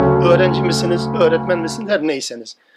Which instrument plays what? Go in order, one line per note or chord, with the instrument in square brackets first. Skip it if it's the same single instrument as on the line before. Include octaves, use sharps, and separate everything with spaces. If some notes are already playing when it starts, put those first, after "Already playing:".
Already playing: [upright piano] D2 C#3 F#3 A3 C#4